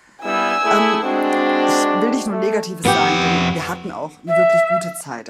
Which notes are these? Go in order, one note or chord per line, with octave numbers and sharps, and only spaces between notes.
G3 B3 E4 G#5 E6
A3 E4 G#4
G#3 C4 D4 F#4
A3
F2 B3 G4 F#5
E5